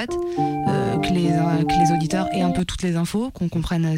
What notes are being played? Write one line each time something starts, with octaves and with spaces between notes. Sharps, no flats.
F4
D3 G5
G3
F5
D3
D3 F5
D3
G5
D3
D#4 F5
C4